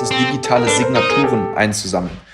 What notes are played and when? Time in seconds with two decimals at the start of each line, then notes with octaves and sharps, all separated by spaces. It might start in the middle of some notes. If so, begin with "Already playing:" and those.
Already playing: G4 A4
0.11 C4
0.44 A4
0.56 A#4
0.67 D4 A4 B4
0.82 A#4 C5
0.95 D#4 A#4 C5
1.09 G#4 A#4
1.24 G4 A4